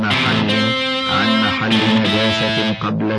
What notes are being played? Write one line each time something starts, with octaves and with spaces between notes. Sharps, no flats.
E2 C3
C4
A#2 A3
A2 E4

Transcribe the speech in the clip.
محل عن محل نجاسة قبل